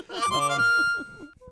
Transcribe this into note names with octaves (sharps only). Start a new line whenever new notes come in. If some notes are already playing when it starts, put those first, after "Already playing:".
D6
C6
D6
F5
F6